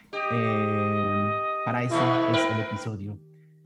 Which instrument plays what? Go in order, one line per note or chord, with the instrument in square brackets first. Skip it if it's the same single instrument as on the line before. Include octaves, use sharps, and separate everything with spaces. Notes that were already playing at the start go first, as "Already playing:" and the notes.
[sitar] G4 [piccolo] D#5
[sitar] A#2 E3 A3 [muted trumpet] E4
[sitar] B3 A#4 B4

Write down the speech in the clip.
Em, para eso es el episodio